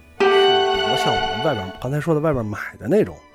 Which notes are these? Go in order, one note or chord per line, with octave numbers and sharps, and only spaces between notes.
A3 G4 F#5 F#6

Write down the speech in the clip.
是比较像我们外边刚才说的外边买的那种